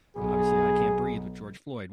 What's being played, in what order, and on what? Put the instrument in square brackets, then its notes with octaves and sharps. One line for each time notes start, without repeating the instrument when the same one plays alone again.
[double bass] B1 B3 [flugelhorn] G#4